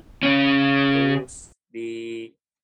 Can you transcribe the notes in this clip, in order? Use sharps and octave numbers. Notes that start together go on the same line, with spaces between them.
C#3 C#4